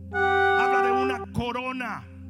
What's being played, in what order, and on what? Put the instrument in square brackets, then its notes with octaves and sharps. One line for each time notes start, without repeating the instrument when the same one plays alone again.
[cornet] G4 [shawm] F#5